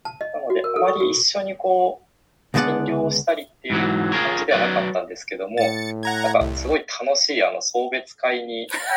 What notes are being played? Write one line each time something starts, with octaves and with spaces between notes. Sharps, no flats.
A5
D#5
F#4
A#4
A4
C#6
F#4
C#2 D3 G#3 B3 D5 F#5
G#2 E3 F#3
F4 G#4 A#4 C#5
F#3 B4 C#5 D5
A2 A6 C#7
F#5 A#5 G#6
C2